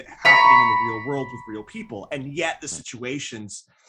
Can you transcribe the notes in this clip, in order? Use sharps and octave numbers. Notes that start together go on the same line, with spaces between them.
A#5 B5 C#6